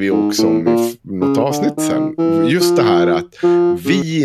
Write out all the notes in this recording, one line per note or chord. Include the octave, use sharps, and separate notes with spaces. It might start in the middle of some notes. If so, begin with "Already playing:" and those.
G#2
A2
A#2
C#3
D3
D#3
E3
F3
F3
C#3